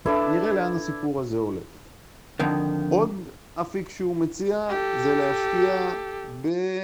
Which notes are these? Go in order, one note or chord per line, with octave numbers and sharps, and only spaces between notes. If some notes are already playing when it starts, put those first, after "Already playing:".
D4 E4 A4 B4 D5
F2 D3 D#3
G4 A4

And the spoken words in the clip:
נראה לאן הסיפור הזה הולך. עוד אפיק שהוא מציע זה להשקיע